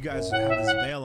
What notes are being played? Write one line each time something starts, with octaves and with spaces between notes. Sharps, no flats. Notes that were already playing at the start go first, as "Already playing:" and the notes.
F#2
A2 F#5
E5
A2
F#5
F#5